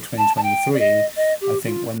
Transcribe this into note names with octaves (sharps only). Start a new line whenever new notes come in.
A5
A5
G5
D5
D#5
D#5
G4
F4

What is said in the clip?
2023. I think when